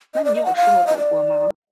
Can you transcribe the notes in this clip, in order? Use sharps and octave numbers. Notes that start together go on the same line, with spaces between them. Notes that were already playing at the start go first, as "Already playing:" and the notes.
D#5
D5
D#5
F#5
F5
D#5
D5